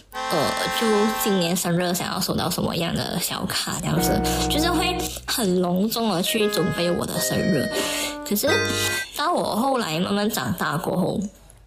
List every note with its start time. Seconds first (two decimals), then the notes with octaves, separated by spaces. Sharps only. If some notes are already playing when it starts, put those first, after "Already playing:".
0.15 A3 C4 G5
3.96 B1 F3 D#4 A#4 F#5
6.25 D#5
6.40 G#3 G#4
7.14 C3 D#5
7.71 D4
8.47 G2 G#3 F4 A#4 D#6 G6 B6 D#7